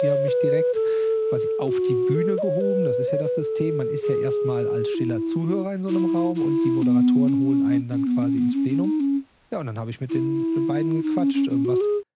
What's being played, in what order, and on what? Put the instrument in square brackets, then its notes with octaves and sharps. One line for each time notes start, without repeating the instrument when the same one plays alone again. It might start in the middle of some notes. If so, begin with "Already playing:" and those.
Already playing: [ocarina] C#5
B4
A4
F#4
A4
D#5
C#5
B4
C#5
B4
A4
G#4
E4
E4
E4
B3
C#4
C#4
B3
C#4
B3
C#4
C#4
D#4
C#4
E4
D#4
C#4
C#4
C#4
F#4
G#4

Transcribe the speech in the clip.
die haben mich direkt quasi auf die Bühne gehoben. Das ist ja das System. Man ist ja erstmal als stiller Zuhörer in so einem Raum und die Moderatoren holen einen dann quasi ins Plenum. Ja, und dann habe ich mit den beiden gequatscht, ähm, was